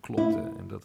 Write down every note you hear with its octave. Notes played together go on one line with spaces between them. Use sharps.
E4